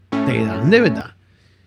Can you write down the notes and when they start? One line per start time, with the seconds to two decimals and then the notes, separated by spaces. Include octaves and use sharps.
0.12 A2 A3 C#4